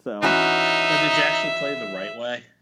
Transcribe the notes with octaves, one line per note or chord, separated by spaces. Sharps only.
E3 C#4 D#4 F#4 E5